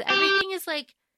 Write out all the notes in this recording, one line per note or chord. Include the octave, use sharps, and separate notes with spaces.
G4